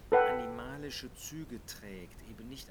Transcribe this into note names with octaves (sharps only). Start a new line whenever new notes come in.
A4 B4 F#5 G5